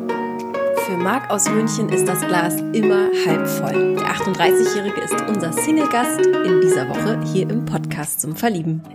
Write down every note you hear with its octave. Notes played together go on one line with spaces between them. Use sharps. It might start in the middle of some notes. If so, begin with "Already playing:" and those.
Already playing: A#2 F#3 A#3 D#4
A#4
C#5
A#4
G#4
D#3 G#3 D#4
F#4
G#4
D#4
F#4
D#3 G#3 C#4
F#4
G#4
A#4
F#4
G#4
G#4
C#3 A#3 D#4 G#4
A#4
G#4
D#4
F#4
D#4
F#4
G#4
D#3 A#3 D#4